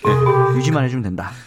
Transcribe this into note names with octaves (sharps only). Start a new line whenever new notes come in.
C3 G#4
B2 G4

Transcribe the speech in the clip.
예. 유지만 해주면 된다.